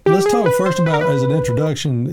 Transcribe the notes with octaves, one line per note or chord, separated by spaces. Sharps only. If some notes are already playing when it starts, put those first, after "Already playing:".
G4
G#4
B4
C5
B4
A#4
B4